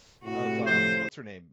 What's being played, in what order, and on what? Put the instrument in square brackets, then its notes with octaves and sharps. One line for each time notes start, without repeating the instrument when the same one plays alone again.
[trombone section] A2 C3 [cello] F#4
[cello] F3 [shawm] C5